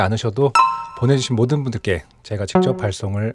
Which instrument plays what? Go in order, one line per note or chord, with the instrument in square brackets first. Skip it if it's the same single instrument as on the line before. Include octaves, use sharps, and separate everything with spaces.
[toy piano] A#5 C6 [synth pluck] E6
[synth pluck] F#3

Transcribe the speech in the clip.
않으셔도 보내주신 모든 분들께 제가 직접 발송을